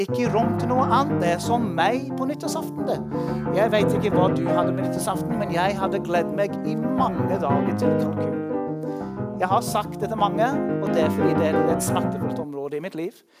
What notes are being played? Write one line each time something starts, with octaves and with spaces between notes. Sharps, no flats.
B2 B3
G#1
G#2 F3
G#1
G#2 F3
G#1
G2 D#3
G#1
G2 D#3
C3
F3 C4 F4
C3
F3 C4 F4
D3
F3 G#3 D4 G4
D3
F3 G#3 D4 G4
D2
D3 F3 B3
D2
D3 F3 B3
F1
F2 C3 D#3 B3
F1
F2 C3 D#3 B3
C3
F3 C4 D#4
C3
F3 C4 D#4
G1
F2 D#3
G1
F2 D#3
D2
D3 G#3 B3 F4
D2
D3 G#3 B3 F4
D#3
G3 C4 D#4
D#3
G3 C4 D#4
B1
B2 G3 C4
B1
B2 G3 C4
G#2
D#3 G#3 B3
G#2
D#3 G#3 B3
D#3
B3 D4 G4
D#3
B3 D4 G4
C2
B2 G#3
C2
B2 G#3
D#2
D3 F3
D#2
D3 F3
D#3
G#3 C4 F4
D#3
G#3 C4 F4
G2
D#3 B3 D4 G4
G2
D#3 B3 D4 G4
B1
B2 G#3 C4
B1
B2 G#3 C4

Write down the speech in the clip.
ikke rom til noe annet. Det er som meg på nyttårsaften. det. Jeg vet ikke hva du hadde på nyttårsaften, men jeg hadde gledd meg i mange dager til kalkun. Jeg har sagt det til mange, og det er fordi det er et smertefullt område i mitt liv,